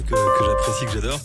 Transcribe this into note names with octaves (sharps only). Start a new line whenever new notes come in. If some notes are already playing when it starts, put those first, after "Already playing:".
C5
D5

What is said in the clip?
que, que j'apprécie, que j'adore.